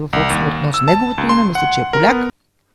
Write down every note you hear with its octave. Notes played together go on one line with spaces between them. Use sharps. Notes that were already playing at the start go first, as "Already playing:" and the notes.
C2
D#2
E6
A5
C#2
C6
F#5
A#4
B3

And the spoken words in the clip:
в Оксфорд носи неговото име, мисля, че е поляк.